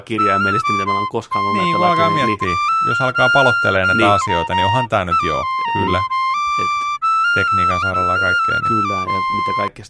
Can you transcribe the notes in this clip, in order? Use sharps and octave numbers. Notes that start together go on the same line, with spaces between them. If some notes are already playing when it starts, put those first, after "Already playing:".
E6
F6
E6
D6
C6
C6
C6
D6
E6
F6
F6
F6
E6
C6
A#5
A#5
E6
D6
C6
A#5
C6
C6
D6
E6
F6
E6
D6
F6
E6
F6
E6
F6
E6
D6
C6